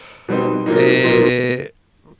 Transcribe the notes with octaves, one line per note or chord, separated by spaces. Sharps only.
B2 G3 C4 D#4
A#2 F#3 A#3 D#4
A#2 F#3 A#3 D#4